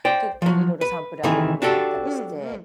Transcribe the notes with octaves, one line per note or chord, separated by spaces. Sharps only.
C5 D5 G5
F3 F#3
B4
C3 D#3 E3 A3 G#4
D4 F#4 G4 A4